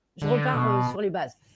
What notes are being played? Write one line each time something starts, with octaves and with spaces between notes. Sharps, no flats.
D3
B2